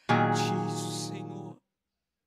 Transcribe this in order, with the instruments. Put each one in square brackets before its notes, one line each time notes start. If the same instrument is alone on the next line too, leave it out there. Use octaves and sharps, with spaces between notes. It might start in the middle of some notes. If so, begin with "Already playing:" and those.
[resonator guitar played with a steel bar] A#2 D#3 F#3 G#4